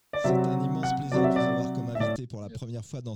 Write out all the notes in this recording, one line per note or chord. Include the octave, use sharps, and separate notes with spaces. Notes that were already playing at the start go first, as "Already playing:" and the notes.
D5
C3 F#3 C4 F#4 E5
F#5
C3 F#3 C4 F#4 D5
E5
D5
E5
A2 D5